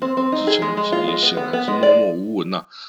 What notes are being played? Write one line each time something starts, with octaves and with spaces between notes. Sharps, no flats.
C4
C4
D#4
G#4
G#3
G#3
F4
G#3
B3
B3
B3
G#3
D5